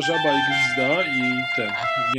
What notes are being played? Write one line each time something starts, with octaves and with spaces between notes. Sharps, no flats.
G5
A5
G5
F5
F5
E5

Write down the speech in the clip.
żaba i glizda i ten, nie